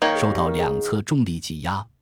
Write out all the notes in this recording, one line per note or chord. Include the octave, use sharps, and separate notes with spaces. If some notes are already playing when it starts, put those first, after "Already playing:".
D#3 A#3 A#4 C#5
G#4
G4
A#4
G#4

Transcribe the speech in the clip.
受到两侧重力挤压，